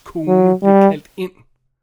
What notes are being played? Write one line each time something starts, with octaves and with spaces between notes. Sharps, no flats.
F#3
G3